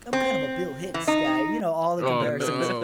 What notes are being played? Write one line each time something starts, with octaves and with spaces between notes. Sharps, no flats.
C4
E3
D#4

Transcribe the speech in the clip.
to, I'm kind of a Bill Hicks guy, you know, all the Oh, comparisons.